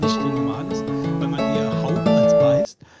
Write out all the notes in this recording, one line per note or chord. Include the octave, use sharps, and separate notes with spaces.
A3 C#5 E5
C#3
C#3
C#3
A3
C#3
E3
C#3
A3 C#5 E5
A3
E3
E3
E5
A3 D5 F5
E3
C#3